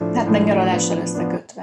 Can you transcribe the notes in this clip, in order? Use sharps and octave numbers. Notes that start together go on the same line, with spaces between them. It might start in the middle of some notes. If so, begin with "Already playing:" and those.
Already playing: A2 F3 A3 D4
A2 F3 A3 D4
F3 B3 D4
F3 B3 D4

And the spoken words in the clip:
Hát meg nyaralással összekötve.